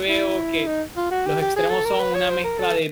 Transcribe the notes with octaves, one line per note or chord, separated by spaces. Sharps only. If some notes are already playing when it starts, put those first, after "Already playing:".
E4
D#4
F4
F#4
G4
G4
G#4
A4
A#4
B4
C#5
C5
A#4
A4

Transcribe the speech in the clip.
veo que los extremos son una mezcla de